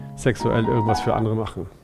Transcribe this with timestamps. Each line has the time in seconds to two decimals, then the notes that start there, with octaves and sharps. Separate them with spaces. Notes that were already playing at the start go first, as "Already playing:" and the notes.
Already playing: C#3 G#3
0.40 B2 G#3 A#5
0.52 B5
0.64 A#5
0.76 A#5
0.89 F#5
0.94 G#5